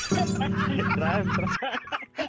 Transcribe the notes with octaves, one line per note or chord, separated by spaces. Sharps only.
F#2 A2 D3 G3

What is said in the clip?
tras.